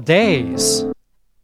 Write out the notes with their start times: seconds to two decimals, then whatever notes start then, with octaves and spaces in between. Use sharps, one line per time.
0.21 F2
0.53 D3 A3 C4